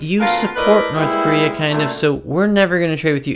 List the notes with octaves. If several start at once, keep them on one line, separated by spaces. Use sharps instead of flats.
D2 B3 F4 A#4 F5
A3 E4 A#4 B4 D5 D#5
G3 G#3 A#3 B3 E4
F#2 A#2 D3 A3